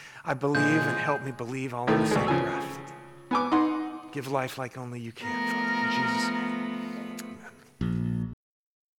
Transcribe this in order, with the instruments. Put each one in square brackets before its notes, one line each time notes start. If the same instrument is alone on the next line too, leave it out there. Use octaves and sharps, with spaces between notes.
[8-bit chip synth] A#2 [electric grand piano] C#3 E3 F3 [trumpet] G#3 [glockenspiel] G6
[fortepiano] A2 D#3 A3
D2 G#3
C#3 F3 G#5 E6
B3 G#5 D6
D#4 F#5 C6
[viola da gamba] F3 A3 B3 [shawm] A#4
[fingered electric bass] A#1